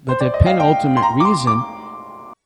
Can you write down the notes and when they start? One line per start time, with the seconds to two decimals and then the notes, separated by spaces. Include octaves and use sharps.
0.09 C5
0.21 D5
0.34 D#5
0.46 F5
0.60 G5
0.97 C6
1.03 A#5
1.20 D6
1.25 C6
1.47 D6